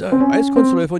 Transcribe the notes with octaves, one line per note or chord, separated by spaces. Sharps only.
C4
C#4
C4